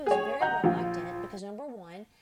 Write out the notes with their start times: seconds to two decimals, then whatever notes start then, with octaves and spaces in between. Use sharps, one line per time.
0.06 G#4 C#5
0.41 D#5 F#5 A#5 G6
0.64 A#1 F4